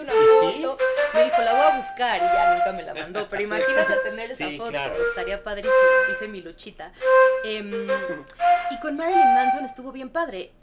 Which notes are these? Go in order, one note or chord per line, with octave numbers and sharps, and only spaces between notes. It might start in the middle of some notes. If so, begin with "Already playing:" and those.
A4
C5
D5
D#5
F5
G5
F5
C5
A#4
C5
C5
A#4
C5
F5
G5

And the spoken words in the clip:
una ¿Y foto. Me dijo, la voy a buscar y ya nunca me la mandó. Pero imagínate tener esa foto, claro. estaría padrísimo. Hice mi luchita. Em, y con Marilyn Manson estuvo bien padre.